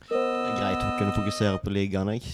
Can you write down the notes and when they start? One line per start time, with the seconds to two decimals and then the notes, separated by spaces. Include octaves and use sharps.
0.11 B3 A#4 C5 D#5 E6